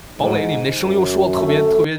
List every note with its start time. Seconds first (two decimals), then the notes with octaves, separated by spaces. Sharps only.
0.18 G#2
0.79 F#2
1.37 A3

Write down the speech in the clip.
堡垒里面那声优说特别特别。